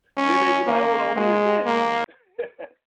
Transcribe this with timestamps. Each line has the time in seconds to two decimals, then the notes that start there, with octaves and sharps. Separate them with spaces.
0.17 C#4
0.66 A#3
1.15 G#3
1.65 A#3